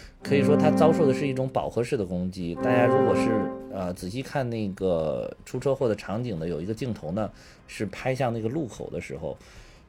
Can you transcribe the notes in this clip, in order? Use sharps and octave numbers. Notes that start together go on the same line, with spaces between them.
A2 G3 C4
A2 G3 C4